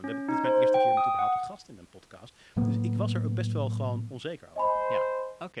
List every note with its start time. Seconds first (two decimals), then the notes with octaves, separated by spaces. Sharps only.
0.04 C#4
0.29 D#4
0.45 C5
0.74 G5
0.97 D#6
1.19 F#5
2.57 A2 F#3 A#3 B3
4.56 C5 D#5 G#5 B5